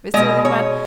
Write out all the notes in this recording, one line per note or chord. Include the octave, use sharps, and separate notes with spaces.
B2 G#3 D#5
C#5